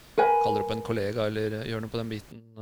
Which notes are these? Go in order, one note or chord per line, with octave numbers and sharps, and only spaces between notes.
A#4 B4 G#5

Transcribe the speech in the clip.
kaller opp en kollega eller gjør noe på den biten